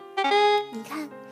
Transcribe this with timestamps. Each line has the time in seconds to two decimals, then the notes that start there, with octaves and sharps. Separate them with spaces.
0.17 G4
0.24 C#4
0.31 G#4